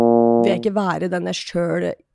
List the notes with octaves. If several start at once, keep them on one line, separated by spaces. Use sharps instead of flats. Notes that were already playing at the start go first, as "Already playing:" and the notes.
Already playing: A#2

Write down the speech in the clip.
vil jeg ikke være den jeg sjøl